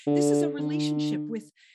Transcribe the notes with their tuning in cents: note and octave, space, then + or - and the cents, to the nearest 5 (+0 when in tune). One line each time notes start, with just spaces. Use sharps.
D3 -15
D3 +35